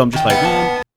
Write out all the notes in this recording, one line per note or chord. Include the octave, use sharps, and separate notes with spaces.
D#3 G5
B3
A#3 A5